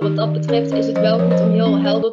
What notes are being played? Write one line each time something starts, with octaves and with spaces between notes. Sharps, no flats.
D#3 D#4 G4
D#3
C#4 A#4 C#5
C#4 C5 D#5
F3 C5 D#5
F3 A#4 C#5
C5 D#5
F3
C#4
C#5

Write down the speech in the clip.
wat dat betreft is het wel goed om heel helder